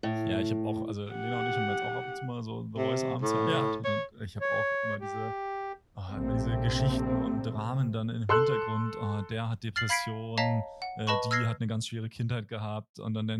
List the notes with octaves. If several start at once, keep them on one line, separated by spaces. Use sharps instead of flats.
A2
G4 F#5
C3
A2
C#5
C#5
G4
A#1 C3 A3 C4
A4 C6 E6 F#6
F6 A6 C7 F#7
F5 B5 G#6 B6 C7 D7
C#5 D#5 F5 A5 A#5 B6
F#5
B4 D#5 A5 B5 C#6
E6 F6 G#6 A#6 C7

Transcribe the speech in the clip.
Ja, ich habe auch, also Lena und ich haben jetzt auch ab und zu mal so The Voice abends hier angehabt. Ja. Und ich habe auch immer diese, oh, immer diese Geschichten und Dramen dann im Hintergrund. Oh, der hat Depressionen, äh, die hat eine ganz schwere Kindheit gehabt und dann der